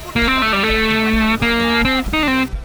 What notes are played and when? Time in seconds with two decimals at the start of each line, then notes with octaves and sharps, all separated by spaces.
0.16 A#3
0.27 C4
0.42 A3
0.53 G3
0.63 A3
1.42 A#3
1.85 C4
2.13 D#4
2.23 D4
2.28 C4